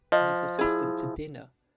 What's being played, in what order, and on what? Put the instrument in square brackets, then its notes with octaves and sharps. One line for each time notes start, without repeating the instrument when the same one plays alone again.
[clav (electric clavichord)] F3 [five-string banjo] D#5
[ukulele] E4 G#4